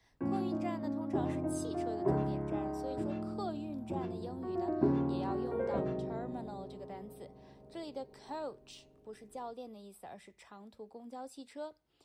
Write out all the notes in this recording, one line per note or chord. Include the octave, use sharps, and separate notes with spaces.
A2 F3 C#4
D#4
C#4
F2 C#3 F3 D#4
D#4
F4
F4
C#2 C#3 F3 D#4
D#4
A2 F3 D#4
F#2 F3
F#4
F4
D#4
D#2 C#3 F3 C#4
F#4
A#4
C5
C#5
C#2 C3 D#3 F#3 D#5